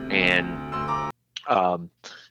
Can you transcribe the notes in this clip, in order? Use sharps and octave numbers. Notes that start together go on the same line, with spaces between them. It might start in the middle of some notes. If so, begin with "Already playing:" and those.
Already playing: D2 C3
D2
D2
D2 C6 E6
A#5 D6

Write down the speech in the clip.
And um